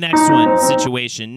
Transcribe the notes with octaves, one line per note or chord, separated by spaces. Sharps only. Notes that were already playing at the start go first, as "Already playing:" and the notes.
D#4
D#4
C4
C4